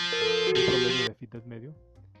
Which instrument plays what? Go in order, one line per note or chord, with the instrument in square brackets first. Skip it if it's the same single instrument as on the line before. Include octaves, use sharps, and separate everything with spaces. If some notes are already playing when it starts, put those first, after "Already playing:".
Already playing: [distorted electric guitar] F3
[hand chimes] A#4
A4
F#4
[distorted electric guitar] F3 [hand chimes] G4
[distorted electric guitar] F3